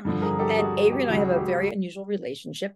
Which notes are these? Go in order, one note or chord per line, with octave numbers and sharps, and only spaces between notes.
G2 D3 F3
G#4 A#4
G4 A4
F#4 G#4
G4
C#2 C#3 F#3 F#4
G4